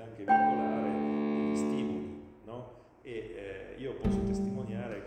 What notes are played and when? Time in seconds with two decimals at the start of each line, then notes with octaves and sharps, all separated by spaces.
0.28 D2 C#5 G5 B5
4.04 A2 G3